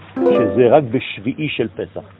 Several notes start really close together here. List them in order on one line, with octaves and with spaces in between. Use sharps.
C4 F4 B4 G#3 D5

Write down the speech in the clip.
שזה רק בשביעי של פסח,